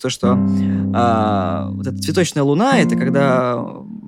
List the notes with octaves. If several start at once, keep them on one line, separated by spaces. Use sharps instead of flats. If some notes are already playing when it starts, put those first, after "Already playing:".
G2 G3 C4
F3 A#3 F4 C5